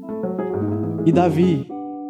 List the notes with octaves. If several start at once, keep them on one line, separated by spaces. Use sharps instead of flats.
A3
F#3
F#3 G#4
F#4
G#2
D#4
G#2 E4
E3 E4
G#3 E4
F#2 E4
C#3 F#4
G#3 G#4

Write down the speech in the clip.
E Davi